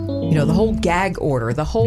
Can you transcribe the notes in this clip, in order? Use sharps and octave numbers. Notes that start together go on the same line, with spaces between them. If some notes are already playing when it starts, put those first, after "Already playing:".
Already playing: G2 E4
C#4
E3 A#3
A3
C#2